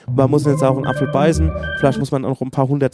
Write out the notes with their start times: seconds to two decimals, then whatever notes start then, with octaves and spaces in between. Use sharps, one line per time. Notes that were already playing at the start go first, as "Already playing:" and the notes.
0.08 B2
0.28 D#3
0.45 C5
0.69 D3
0.84 G6
0.96 D5
1.14 F#3
1.34 D#2
1.48 D5
1.63 G6
1.82 A3